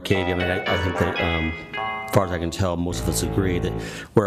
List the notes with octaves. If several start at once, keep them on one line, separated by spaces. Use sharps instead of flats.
F2 E5
C#2 F#4 F#5
G1 F#3 G3 C#5 D5
F2 G3 A#3
G#4 E5 F#5 G#5
A2 G#4
A1